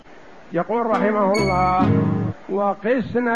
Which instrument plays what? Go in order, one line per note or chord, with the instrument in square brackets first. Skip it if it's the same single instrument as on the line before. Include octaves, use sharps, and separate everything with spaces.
[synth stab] B3 D4
C#2 E4 C#7
[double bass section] F#2 A2 D#3 [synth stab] G#3 C#4